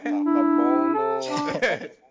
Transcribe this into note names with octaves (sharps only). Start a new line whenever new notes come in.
D4
E4
A4
D4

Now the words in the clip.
Tava bom no.